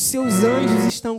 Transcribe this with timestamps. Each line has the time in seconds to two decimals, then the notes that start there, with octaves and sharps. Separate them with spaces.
0.23 A#2 F#3 B3 E5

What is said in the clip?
seus anjos estão